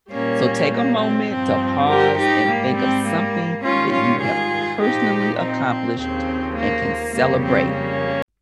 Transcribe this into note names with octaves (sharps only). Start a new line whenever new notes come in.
A#2 G3 A#3 C#4
A#3
C4
G2 F3 C4
G4 A#4
D#4 G4
G#2 G3 A#3
C4
A#3
G#2 D#3 G3 C#4 F4
C#4 F4
F4 G#4
A#2 F3 D#4 G4
C4 D#4
C4
D#2 C#3 F3 C4
A#3
F2 C#3 G3 A#3
C4
A#3 C#4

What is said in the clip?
So take a moment to pause and think of something that you have personally accomplished and can celebrate.